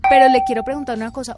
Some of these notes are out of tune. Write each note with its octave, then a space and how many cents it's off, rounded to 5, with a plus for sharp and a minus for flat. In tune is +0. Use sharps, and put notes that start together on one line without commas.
G5 -20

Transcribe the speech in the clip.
Pero le quiero preguntar una cosa.